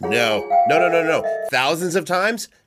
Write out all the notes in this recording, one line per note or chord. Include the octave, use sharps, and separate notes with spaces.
F4 G#4 C#5 F#5
G#4 G#5
F5 G5
A4 A#4 E5 G5
D#5 E5